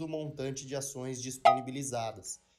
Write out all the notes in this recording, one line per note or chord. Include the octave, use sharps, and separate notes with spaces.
E5 F5 G5 D#6